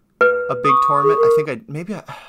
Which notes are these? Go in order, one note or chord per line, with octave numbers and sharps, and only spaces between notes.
B4
C#6 D#6
G#4
A#4